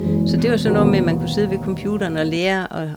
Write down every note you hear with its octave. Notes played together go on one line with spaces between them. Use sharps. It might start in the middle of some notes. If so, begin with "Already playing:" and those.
Already playing: F#1 F#2 E3 G#3
E1
D#2 D#3 F#3 B3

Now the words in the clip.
Så det var sådan noget med, at man kunne sidde ved computeren og lære og,